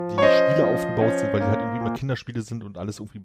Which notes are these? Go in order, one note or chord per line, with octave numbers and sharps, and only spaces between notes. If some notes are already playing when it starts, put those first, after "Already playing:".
Already playing: F3
C#5
C#4 C5 D#5
F3
C#4
A#3
A#2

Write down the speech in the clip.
die Spiele aufgebaut sind, weil die halt irgendwie immer Kinderspiele sind und alles irgendwie ein